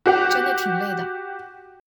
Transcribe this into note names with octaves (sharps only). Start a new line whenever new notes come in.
F#4 G4 F#5